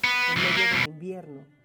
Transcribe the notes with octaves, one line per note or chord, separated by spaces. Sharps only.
B3
C#2 E3
A#3
C2 B2